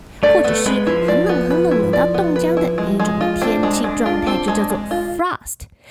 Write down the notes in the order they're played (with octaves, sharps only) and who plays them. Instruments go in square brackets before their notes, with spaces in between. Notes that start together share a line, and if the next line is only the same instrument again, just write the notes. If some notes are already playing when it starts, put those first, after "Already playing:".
[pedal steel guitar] A3 [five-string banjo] D5
[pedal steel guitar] A3 [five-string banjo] B3
[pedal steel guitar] G#3 [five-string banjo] B4
[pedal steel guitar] F3 [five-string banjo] E4
[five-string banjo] D5
B3
B4
E4
D5
B3
B4
E4
G#3
G#3
F4
[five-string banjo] C4 [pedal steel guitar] D4
[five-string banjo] G#3
G#3
F4
C4
G#3
G#3
F4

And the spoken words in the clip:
或者是很冷、很冷、冷到冻僵的那一种的天气状态，就叫做 frost。